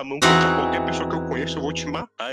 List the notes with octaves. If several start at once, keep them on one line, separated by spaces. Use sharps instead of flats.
E2 E3 C4 D#4 F#4